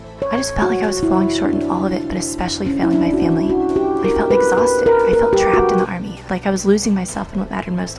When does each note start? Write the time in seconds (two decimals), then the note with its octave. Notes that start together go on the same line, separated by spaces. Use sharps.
0.22 C#5
0.62 F#4
1.03 E4
1.44 D4
2.66 C#4
2.83 E4
2.94 D4
3.14 F#4
3.22 E4
3.50 F#4
3.76 G4
4.04 A#4
4.31 B4
4.58 B4
4.86 A#4
5.13 A#4
5.33 G4
5.54 F#4